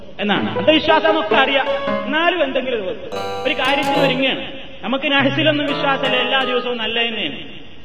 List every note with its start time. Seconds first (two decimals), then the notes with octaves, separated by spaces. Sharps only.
0.36 A2
0.56 B4
0.88 G#4
1.07 G#4
1.31 A3
1.66 C#5
1.87 G#3
3.12 G2 G3
3.65 C#4 B5
3.83 G3 C4 C#4
3.95 E3 F#3
5.19 C3
5.68 E2 E4 A4 D5 F5 B5
6.05 G#3 D#5
6.41 G#4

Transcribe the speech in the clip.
എന്നാണ്. അന്ധവിശ്വാസം ഒക്കെ അറിയാം. എന്നാലും എന്തെങ്കിലും ഒരു ഒരു കാര്യത്തിന് ഒരുങ്ങുകയാണ്. നമുക്ക് നഹസിലൊന്നും വിശ്വാസമല്ല. എല്ലാ ദിവസവും നല്ല തന്നെയാണ്.